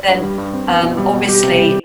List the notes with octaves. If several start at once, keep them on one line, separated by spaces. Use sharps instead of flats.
G2
G3
G2
C4
B3
B2
G3
B2
G3 G4
C3
G3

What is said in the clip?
then, um, obviously,